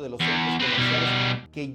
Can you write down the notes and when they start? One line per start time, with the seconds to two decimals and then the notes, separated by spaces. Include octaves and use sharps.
0.20 E2
0.60 C4 B4
0.77 B2 G3